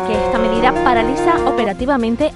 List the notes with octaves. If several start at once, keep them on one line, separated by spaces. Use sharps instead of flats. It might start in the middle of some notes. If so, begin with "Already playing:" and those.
Already playing: F#3
C5
F#3
D#3
F4
D#3
F4
A#3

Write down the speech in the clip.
que esta medida paraliza operativamente